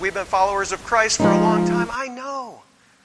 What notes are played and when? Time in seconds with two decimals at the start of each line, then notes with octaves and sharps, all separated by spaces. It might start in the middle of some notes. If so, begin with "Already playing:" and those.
1.19 F3 G#3 D#4